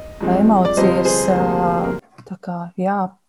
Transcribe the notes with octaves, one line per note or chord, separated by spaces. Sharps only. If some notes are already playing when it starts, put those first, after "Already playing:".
Already playing: D#5
G2 F3 G#3 C4
D5
G1 F2 C3 F3 C5 D#5
G#4 C5
D2 C3 G3 A#3
A#4